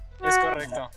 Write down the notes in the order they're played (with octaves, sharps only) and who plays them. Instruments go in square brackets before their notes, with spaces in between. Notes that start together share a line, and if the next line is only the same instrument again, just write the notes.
[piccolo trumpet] F#4